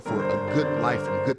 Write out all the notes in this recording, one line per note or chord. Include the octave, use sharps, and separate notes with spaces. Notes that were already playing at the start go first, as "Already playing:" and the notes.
G1 G2 D3 A#4
C5
C5
D4 D5
G1 G2 D3 C5
A#4
A#4
C5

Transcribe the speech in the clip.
for a good life and good